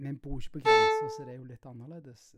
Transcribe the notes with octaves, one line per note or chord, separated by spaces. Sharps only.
A4